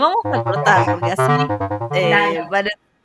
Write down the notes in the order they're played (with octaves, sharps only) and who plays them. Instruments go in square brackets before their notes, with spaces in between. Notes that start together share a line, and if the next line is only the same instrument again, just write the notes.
[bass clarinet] G#2
A#2
A#2
D3
D#3
A#2
G#2
A#2
C3
D3
D3
G#2
G2
G#2
A#2
D3
D3